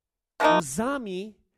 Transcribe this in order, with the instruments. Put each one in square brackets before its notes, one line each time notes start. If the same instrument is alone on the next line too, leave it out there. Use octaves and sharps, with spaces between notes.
[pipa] C3 F3 A#3 D#4